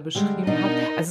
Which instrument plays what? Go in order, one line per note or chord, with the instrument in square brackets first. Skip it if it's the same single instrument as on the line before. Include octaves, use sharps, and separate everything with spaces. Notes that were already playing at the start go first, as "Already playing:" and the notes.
[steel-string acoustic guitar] D3 G3 G#3
[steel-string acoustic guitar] B2 D4 [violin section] D#4 A#4 D#5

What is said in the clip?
beschrieben hat. Also